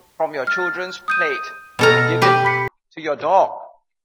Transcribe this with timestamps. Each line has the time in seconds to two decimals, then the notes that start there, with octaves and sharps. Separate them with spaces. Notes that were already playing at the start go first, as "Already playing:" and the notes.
0.47 F6 A6
1.08 D#6 G6 D#7
1.79 B2 A4 A#5 B5 E6 F6
2.22 G4 B4
2.45 B5 B6 C#7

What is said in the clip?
from your children's plate and give it to your dog?